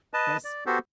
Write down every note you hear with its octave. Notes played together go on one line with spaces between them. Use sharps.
B4 D#5 A5
D5
B3 F#4 G4 A4 C5